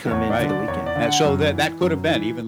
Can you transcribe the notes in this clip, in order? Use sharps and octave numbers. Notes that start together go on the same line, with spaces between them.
E2 C#5
D5
D3
D5
D5
E2 C#5
D5
D3
F#5
F#2
E3
F#2
E3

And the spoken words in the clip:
come in for the weekend. And so that that could have been even